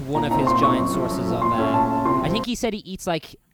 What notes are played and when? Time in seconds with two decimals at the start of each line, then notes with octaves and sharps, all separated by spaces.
0.14 A#2 A#5
0.31 A3 C4 D#4 A#5
0.47 A#2 C6
0.62 A3 C4 D#4 C#6
0.78 F#2
0.94 F3 A3
1.10 F#2
1.26 F3 A3
1.42 A#2 C6
1.58 A3 C#4
1.74 A#2 A5
1.90 A3 C#4
2.05 C3 C6
2.21 F3 C4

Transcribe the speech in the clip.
one of his giant sources of. Uh, I think he said he eats like